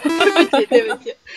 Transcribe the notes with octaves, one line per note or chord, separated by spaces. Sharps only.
E4
G4